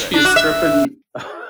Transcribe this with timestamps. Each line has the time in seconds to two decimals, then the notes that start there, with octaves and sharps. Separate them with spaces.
0.14 D4
0.25 F#4
0.36 E5